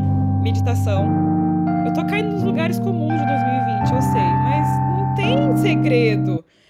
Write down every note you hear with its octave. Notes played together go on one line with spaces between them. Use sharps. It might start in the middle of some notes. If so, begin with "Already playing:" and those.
Already playing: G2 D3 G3 C4 G5
D3 F3 A#3 D#4 G5
F5
A#2 G3 A#3
G5
F5
G5
F2 C3 G3 D4 A5
A5
G5
C3 G3 A#3 D#4 F5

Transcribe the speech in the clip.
meditação. Eu tô caindo nos lugares comuns de 2020, eu sei, mas não tem segredo.